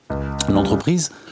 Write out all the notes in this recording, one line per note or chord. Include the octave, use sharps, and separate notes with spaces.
C#2
C#3 G3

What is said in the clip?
l'entreprise